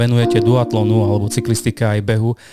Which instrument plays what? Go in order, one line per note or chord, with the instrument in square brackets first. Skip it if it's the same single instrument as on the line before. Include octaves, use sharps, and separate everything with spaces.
[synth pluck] A#3 D4 D#4 [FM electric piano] F4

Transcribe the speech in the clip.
venujete duatlonu alebo cyklistike aj behu,